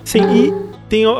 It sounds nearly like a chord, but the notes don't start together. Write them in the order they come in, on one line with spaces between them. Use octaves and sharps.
F#3 G4 G#4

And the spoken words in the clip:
Sim, e tem,